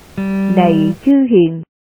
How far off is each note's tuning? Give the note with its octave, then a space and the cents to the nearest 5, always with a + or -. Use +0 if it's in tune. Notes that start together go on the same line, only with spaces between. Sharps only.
G3 -10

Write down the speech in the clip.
Này chư hiền,